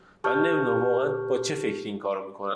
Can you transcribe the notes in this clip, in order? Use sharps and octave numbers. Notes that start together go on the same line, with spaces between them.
G4 A5 C#6 F6 G6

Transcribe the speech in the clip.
من نمی‌دونم واقعا با چه فکری این کارو می‌کنن.